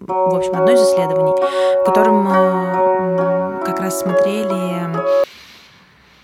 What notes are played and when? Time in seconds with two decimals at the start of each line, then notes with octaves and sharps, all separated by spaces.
0.09 F#3
0.53 C#4 F#4
0.97 F#3
1.42 C#4 F#4
1.85 F#3
2.30 C#4 F#4
2.74 F#3
3.18 C#4 F#4
3.61 E4
4.06 G#4 C#5
4.50 E4
4.94 G#4 C#5